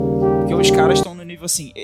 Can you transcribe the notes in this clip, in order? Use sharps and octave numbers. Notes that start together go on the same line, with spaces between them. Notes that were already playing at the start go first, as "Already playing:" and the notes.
Already playing: D#2 C#3 G3 A#3
G4
G4